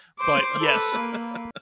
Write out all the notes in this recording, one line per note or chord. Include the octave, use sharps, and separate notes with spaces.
C5 D6
A4 B4
A#3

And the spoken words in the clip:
But yes,